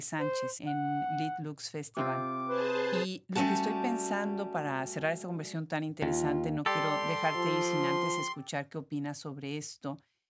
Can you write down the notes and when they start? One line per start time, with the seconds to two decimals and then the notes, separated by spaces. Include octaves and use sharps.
0.20 C5
0.68 F#5
1.97 C3 C4 F4 D6
2.49 G#4 B4 C5 A5
3.35 G3 A3 C#4 F#4 A5
6.02 D#2 F4
6.66 G3 G4 A4 C6
7.35 F3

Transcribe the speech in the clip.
Sánchez, en Lit Lux Festival. Y lo que estoy pensando para cerrar esta conversación tan interesante, no quiero dejarte ir sin antes escuchar qué opinas sobre esto.